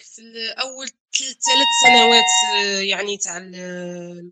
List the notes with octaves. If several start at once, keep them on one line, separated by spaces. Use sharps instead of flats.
A#5
F#5 C7